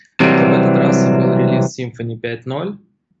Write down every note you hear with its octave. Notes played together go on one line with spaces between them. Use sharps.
C3 E3 F#3 G3 C4